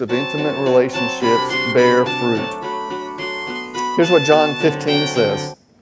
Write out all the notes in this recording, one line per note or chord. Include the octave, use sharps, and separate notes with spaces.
F#3 C4 F#4 A5
F#3 C4 F#4
F#3 C4 F#4
F#3 C4 F#4 A5
C3 G3 D4 F#4 B5
C3 G3 D4 F#4 C6
C3 G3 D4 F#4 B5
C3 G3 D4 F#4 A5
F#3 A3 D4 F#4
F#3 A3 D4 F#4 B5
F#3 A3 D4 F#4
F#3 A3 D4 F#4 C6
B3 F#4 B4
B3 F#4 B4 B5
B3 F#4 B4 A5
B3 F#4 B4
D3 F#3 C4
D3 F#3 C4 G5
D3 F#3 C4 G5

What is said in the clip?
of intimate relationships bear fruit. Here's what John 15 says